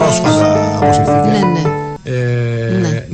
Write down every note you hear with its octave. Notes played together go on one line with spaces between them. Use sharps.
A3
D#3
D#5
A4
D3
D3
B4
A4